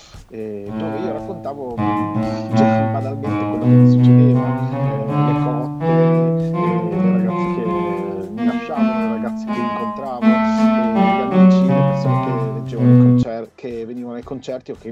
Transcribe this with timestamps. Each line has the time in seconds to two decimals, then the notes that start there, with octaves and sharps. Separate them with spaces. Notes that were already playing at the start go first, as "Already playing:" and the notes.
0.68 A2
1.78 G#2
2.15 A2
2.52 A2
3.25 G#2
3.62 B2
3.98 B2
4.34 C3
4.72 C#3
5.09 D3
5.81 E3
6.54 F3
6.92 F#3
7.29 F3
7.65 F3
8.38 A#3
8.75 A3
9.48 G#3
10.22 A3
10.58 A3
10.95 G3
11.31 F#3
11.69 C#3
12.05 C3
12.78 B2